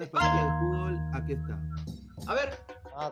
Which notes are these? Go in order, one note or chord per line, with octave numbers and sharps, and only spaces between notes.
D#2 D#3 F5 A#5 C6 G#6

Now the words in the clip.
Española España. de Fútbol. Aquí está. A ver. Ah,